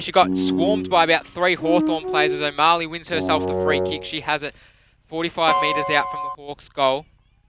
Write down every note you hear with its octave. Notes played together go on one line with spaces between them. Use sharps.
F#2
D#4
F#4
F#2
C#5 F#5 C6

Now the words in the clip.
She got swarmed by about three Hawthorn players as O'Malley wins herself the free kick. She has it 45 metres out from the Hawks' goal